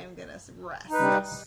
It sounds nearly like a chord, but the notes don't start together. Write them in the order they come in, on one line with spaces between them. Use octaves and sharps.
D#4 B4 G3